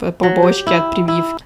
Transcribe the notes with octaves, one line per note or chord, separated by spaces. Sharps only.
F#3
G4
E4
E4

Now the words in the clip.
побочки от прививки.